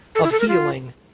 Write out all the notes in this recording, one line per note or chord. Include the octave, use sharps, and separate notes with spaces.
A4
E4
A4
A#4
F4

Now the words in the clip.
of healing